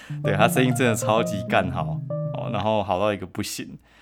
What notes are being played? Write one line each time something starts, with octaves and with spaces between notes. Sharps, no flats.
D3
D3 D5
F3 D#5
D3 F5
A#2 F5
A#2 D#5
A#2 C5
F3 D#5
A#2
G#3
C3
D#3
C3
D#3 D5
C3
C3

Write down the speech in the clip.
对他生意真的超级干好哦，然后好到一个不行，